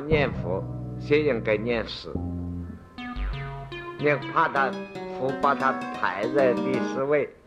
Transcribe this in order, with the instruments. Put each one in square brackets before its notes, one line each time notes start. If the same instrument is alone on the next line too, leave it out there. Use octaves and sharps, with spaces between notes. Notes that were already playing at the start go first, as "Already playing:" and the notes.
[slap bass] F#2 C#3 E3 G3
B1 D3
F2
[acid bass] B3
G1
C#3
F4
C#3
E4
[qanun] G3
G#5
F#3
C4
B3
C#5
C5
D#5
D#4
G3
A#3
G#3